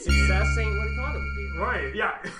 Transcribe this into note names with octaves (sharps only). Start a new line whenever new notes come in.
C#2 F6 C#7 D7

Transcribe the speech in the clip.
success ain't what he thought it would be Right, yeah.